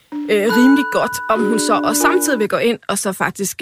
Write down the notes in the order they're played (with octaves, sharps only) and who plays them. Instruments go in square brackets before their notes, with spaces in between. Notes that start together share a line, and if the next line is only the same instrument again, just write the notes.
[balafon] D4
[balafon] A4 A5 [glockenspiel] B5 F#6
[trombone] D4 [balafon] F#4 G#4
[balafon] F4 A#4 G#5